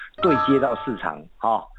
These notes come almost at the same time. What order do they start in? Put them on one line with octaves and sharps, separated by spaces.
D#5 E6 A5 G#6 D6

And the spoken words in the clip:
对接到市场，哈，